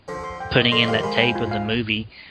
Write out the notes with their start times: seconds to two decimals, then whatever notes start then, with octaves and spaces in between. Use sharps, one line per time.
0.08 D3 F3 C5
0.24 C6
0.40 G5
0.56 D#5
0.72 D3 F3 C6
0.83 F3
0.88 D#3 G3 F5
1.03 F3 G#3 B5
1.20 G5
1.35 F4
1.51 F5